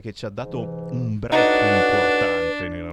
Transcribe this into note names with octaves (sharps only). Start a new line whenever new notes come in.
G#2 C3 E3
A2 D4 D#4 F#4 B4 F#5